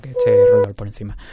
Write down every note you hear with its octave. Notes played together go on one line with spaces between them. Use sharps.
B4